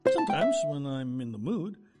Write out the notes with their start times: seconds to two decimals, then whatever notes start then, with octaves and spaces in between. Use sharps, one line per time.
0.07 C5
0.18 A5
0.30 G5
0.41 E5